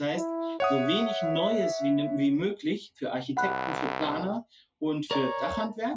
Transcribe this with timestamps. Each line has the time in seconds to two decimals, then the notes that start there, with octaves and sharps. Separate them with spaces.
0.15 E4
0.60 C#5 E5 F#5 D#6
3.37 C2 F#5 B5 F#6
5.11 A#4 C#5 D5 A#5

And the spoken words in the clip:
heißt, so wenig Neues wie, wie möglich für Architekten, für Planer und für Dachhandwerk,